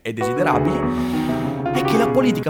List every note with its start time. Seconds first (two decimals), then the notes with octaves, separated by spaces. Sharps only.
0.21 B3 F#4
0.36 D3
0.52 D2 G#4
0.67 F#3
0.82 E2
0.97 E2
1.13 D#3
1.29 C3
1.44 C#3
1.59 C#3
1.66 F4
1.74 C#3 F#4
1.85 G4
1.90 C#3 G#4
2.05 B2
2.21 G#3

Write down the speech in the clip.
e desiderabili, e che la politica